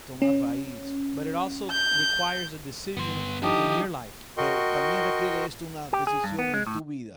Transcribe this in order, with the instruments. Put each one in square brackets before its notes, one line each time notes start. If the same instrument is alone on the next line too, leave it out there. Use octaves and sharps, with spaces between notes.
[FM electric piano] C#4
[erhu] G6
[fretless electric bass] G1 [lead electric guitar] B3 C6
[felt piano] D3 F3 D#4 [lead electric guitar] E4 D#5 [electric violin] G4 D#6
[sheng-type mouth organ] F#4 A#4 D#5 G5 C6 C#6
[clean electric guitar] G4
G#4
G2
B3
G#3
A2